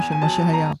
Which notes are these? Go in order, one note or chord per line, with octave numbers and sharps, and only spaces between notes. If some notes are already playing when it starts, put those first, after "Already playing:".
Already playing: E2 G#5
G#5
F#3 A5
B2 A#5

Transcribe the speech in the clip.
של מה שהיה?